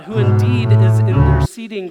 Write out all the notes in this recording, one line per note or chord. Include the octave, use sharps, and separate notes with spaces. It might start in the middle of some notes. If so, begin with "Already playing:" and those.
G#2 B2
A2
D2 C#3